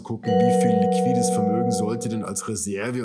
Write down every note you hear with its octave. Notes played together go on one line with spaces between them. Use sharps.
F#3 A#4 B4 F#5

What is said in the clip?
gucken, wie viel liquides Vermögen sollte denn als Reserve,